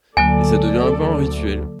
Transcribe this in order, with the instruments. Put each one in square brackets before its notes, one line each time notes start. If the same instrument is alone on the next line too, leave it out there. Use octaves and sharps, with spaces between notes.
[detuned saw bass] D2 [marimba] D3 F#3 A#3 [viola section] A4 D5 [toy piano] G#5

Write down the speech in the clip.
Et ça devient un peu un rituel.